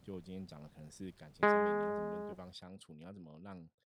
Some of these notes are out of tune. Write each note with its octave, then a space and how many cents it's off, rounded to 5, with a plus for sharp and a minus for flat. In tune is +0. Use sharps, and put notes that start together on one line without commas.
G#3 -5